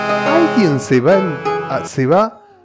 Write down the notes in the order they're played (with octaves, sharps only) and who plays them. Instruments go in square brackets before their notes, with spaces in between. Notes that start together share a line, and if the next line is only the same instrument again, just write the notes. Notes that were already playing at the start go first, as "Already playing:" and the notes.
Already playing: [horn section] C3 E3 G#3 C4
[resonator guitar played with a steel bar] D#5
C#5
[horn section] F#2 C#3 E3 [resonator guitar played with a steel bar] A4
[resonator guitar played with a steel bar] G#4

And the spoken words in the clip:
¿Alguien se va, a,